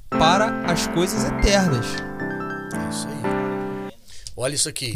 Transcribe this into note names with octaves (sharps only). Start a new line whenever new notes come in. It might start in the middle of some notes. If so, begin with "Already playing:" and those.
C3 A3 C4 E6
G6
E6
C2 C3 A3
C2 C3 A3
C7
A6
G6
G2 D3 G3 C4 E6
A6
C3 E3 G3 D4 A6
G6
E6
G6
A2 E3 A3 D4
C3 G3 D4 A5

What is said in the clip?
para as coisas eternas. É isso aí. Olha isso aqui.